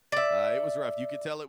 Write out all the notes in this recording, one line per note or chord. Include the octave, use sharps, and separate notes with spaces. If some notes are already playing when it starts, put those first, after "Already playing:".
D5 E5